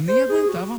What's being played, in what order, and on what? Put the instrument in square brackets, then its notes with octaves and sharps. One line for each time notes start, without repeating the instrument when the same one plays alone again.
[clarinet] C5
G#4
G#4
F#4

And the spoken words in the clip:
nem aguentava